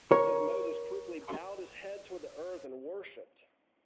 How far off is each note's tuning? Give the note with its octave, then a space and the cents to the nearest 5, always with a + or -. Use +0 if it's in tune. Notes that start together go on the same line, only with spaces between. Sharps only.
A#4 +25 C#5 +0